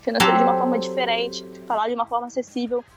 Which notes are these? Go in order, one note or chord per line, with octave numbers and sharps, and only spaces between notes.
F#3 C4 G4 A4 A#5